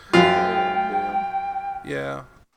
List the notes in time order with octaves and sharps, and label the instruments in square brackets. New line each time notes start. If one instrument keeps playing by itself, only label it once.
[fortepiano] F#2 F4 [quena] G5